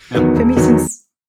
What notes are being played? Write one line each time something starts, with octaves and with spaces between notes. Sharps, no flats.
E2 D#3 F#3 B3
E1
E2 D#3 F#3 B3